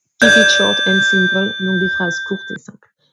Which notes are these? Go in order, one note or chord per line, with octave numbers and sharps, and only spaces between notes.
D5 G6 G#6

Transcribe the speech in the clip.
Keep it short and simple, donc des phrases courtes et simples.